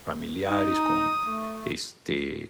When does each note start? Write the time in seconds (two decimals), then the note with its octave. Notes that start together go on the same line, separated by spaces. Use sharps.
0.49 D#4 D#6
1.26 A3